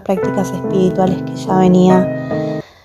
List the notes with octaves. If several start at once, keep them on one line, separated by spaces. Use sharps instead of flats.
A4
C3 B4
D#3 A3
C3
D#3 A3
C3 D#5
D#3 A3 D#5